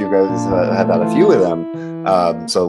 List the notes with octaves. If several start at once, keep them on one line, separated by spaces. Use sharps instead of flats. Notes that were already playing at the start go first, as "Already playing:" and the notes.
Already playing: D4
A#2
A3
E3 F4
E4
E3
A#3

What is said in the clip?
you guys have had a few of them. Um, so